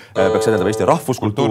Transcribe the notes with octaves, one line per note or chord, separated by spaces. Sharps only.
A2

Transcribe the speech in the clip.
äh, peaks edendama Eesti rahvuskultuuri.